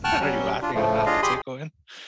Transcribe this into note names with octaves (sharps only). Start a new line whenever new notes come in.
F#5 G5 A5 C#6 F6 F#6
F#3 G3 C#4
D4 F4
A2 C#3 F3 A3
D4 F4 G#4 D#5 F5
G4 G#4 B5 C6 D#6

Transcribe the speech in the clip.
Are you laughing about the tickling?